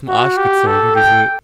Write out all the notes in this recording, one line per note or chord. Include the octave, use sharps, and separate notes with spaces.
F#4
G4
A4
G5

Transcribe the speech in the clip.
dem Arsch gezogen, diese,